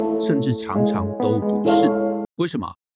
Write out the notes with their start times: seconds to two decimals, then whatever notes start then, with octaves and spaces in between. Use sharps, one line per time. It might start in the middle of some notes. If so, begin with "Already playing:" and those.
Already playing: A3 E4 A4 C#5 F5
0.75 G#3 E4 A4 C#5 F5
1.20 B3
1.42 G#3
1.65 E4 A4 C#5 F5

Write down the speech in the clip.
甚至常常都不是。为什么？